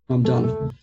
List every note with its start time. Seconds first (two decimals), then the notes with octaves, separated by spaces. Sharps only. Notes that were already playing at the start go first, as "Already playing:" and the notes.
0.25 A3
0.44 A3